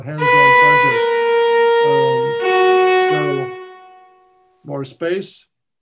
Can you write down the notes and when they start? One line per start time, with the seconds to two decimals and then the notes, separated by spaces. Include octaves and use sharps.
0.20 B4
0.94 A#4
2.41 F#4